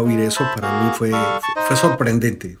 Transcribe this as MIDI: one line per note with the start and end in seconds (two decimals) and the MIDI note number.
0.04 0.33 56
0.36 0.54 72
0.36 0.54 76
0.36 0.54 81
0.36 0.54 83
0.62 0.95 58
0.62 0.95 66
0.62 0.95 68
0.62 0.95 77
1.12 1.37 55
1.12 1.37 69
1.12 1.37 77
1.12 1.37 85
1.43 1.52 81
1.43 1.52 85
1.56 1.94 63
1.56 1.94 72
1.56 1.94 75